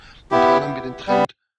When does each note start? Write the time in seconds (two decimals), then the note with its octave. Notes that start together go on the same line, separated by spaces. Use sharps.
0.31 B3 E4 G4
1.07 G3 B3